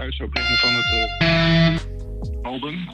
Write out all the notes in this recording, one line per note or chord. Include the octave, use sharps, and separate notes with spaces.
F5
E3